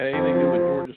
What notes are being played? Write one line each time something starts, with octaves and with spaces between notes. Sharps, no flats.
F2
F3
F3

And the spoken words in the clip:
had anything to do with Georgia